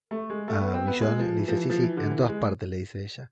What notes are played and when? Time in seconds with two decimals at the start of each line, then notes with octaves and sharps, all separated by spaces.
0.11 A3
0.30 G#3
0.48 A3
0.61 B3
0.74 C4
0.87 B3
1.01 G#3
1.19 F3
1.38 E3
1.48 F3
1.56 E3
1.70 F3
1.83 E3
1.97 D3
2.10 E3
2.29 G#3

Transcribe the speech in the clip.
a Millón, le dice, sí, sí, en todas partes, le dice ella.